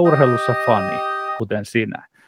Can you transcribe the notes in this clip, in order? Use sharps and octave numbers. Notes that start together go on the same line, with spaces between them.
G4 D#5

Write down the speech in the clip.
urheilussa fani, kuten sinä,